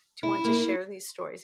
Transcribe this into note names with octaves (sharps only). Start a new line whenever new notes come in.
E4
A#3